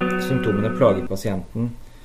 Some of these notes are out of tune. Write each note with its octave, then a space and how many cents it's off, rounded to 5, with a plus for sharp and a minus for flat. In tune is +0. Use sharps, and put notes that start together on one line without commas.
F#3 +0 B3 +30